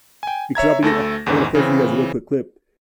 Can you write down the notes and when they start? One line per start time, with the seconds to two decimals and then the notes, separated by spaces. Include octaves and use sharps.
0.23 G5 G#5
0.55 C#5 E5 A#5 G#6
0.82 D2 A3 A4 A#6
1.26 E2 G#2 D#3 E3
1.55 C#3 E3 C4